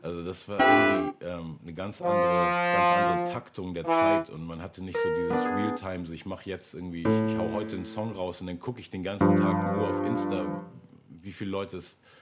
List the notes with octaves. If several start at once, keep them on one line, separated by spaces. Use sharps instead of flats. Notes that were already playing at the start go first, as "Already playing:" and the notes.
F2 D4 G4 B4 E5 G5
F3
E3
A#4
B3 D4
G#4
A2
G2 F3